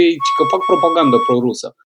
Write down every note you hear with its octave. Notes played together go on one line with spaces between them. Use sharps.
C#6
C#6
C#6